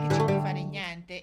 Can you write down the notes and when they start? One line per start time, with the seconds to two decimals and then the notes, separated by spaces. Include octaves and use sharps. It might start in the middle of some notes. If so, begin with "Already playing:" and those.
Already playing: D3
0.10 E3 G3
0.20 A3
0.28 G3